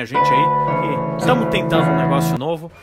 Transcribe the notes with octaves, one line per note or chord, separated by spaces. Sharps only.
D2 D3 B4
D2 C#3 E3 C#5
D2 C#3 E3
E2 C#3 E3